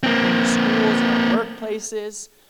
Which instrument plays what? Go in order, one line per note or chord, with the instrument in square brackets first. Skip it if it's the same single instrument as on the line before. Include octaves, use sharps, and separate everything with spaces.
[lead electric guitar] A#3 C4